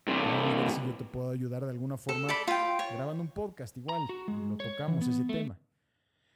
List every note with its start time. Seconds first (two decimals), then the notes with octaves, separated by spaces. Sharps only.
0.07 G2 C3
2.09 A4
2.29 A4 D5 B5
2.47 F4 G5
2.79 C#5
3.89 A#5
4.09 F#4
4.28 G#3
4.60 C#5
4.88 E3
5.01 B3
5.29 A3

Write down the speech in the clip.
podamos ver si yo te puedo ayudar de alguna forma grabando un podcast igual y lo tocamos ese tema.